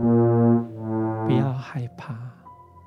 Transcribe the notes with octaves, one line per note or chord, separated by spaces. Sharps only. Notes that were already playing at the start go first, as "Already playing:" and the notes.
Already playing: A#2
A2